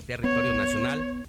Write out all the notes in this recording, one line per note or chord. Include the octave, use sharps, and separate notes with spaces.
B3 C#5